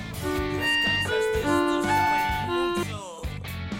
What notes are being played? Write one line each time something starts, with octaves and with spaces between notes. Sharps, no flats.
D4 F#4
A#5
A4 B4
D4 F4
F#5 A5
F4